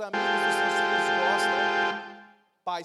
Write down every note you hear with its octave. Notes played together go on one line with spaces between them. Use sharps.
G#3 F4 G4 A4 C5 G5